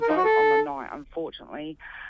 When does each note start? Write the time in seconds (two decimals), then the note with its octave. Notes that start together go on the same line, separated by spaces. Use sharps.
0.01 A#4
0.09 D#4
0.17 F#4
0.24 A4